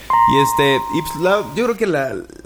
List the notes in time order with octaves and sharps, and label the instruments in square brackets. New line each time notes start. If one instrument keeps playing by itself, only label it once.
[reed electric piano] A#5 C6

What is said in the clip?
Y este, y pues, la- yo creo que la,